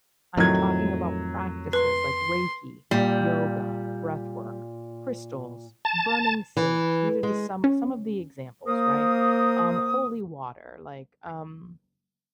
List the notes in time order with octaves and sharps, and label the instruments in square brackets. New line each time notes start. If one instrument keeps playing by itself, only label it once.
[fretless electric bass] F2 A2 D#3 [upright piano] F#3 G#6
[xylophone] B4 [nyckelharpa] C6
[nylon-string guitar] A#2 [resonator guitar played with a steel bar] G3
[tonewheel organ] A5
[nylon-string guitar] E3
G#3
[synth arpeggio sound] C#4
[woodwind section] A#3 A#4 C5 D#6